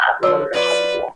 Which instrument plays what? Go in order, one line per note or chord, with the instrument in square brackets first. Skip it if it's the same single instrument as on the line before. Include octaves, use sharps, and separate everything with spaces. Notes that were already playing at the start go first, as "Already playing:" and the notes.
[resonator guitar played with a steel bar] D3 F3 F#3 [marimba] C#5 E6
[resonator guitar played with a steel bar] F#3 F4 D5 [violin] B4